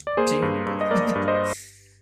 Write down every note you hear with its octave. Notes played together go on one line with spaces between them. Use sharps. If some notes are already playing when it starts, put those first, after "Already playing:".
D5
A#3 G#4 C5
G2
G2
D#5
A#3 A#4 D5
G2
C5 D#5